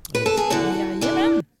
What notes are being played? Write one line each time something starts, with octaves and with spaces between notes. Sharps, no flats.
B4
A4
G#4
E2 D3 F#4
E2 D3 D4